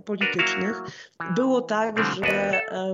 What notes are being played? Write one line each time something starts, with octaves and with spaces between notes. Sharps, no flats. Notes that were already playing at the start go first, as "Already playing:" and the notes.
D4 F#4 A#4 B4
F#3 A#3 E4 F#4 F5
E3
D3 E3 F3 A3 C4 D4
D#2 B3 D4 F#4 B4
A4